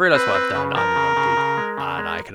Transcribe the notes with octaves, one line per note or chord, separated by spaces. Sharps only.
C4 B4
C4
C#3
F3 A#4
C#3
C#3
C#3
G#3
C#3
G#3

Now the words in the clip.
realised what I've done. I'm a numpty, and I can